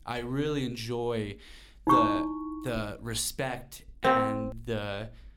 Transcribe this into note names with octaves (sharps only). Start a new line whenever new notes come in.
D#4 E4 C#6
C4